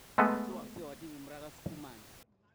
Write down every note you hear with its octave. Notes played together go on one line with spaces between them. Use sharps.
G#3 A3 B3 A4 B4